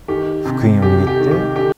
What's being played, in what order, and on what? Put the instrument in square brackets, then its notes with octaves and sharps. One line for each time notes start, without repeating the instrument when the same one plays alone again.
[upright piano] D#3 G4
C3
C3 G4
G4
D#3
G4
D3 G4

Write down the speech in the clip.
福音を握って